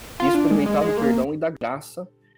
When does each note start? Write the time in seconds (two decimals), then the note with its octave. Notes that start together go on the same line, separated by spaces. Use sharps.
0.20 F4
0.34 D4
0.51 G#3
0.66 G#3
0.81 G#3
0.97 A#3